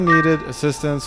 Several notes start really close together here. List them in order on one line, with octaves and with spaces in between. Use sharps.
D6 A#6 G6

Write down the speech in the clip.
needed assistance,